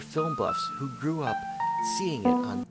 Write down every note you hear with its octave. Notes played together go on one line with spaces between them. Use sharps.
D#6
E6
G5
A#5
B3